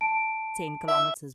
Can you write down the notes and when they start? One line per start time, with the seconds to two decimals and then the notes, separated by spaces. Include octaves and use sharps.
0.01 A5 D7
0.88 E5